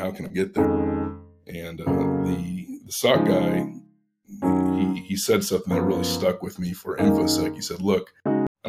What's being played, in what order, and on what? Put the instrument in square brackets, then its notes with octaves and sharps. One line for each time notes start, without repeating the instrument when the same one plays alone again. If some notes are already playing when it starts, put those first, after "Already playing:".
[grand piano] F2 D#3 G#3 C#4
F2 C#3 F#3 A#3
C#3 F3 G#3 D#4
F#2 D#3 F#3 C#4
F#2 F3 B3 F4
F#2 D#3 A#3 D#4 G#4
C#3 G#3 D#4 F#4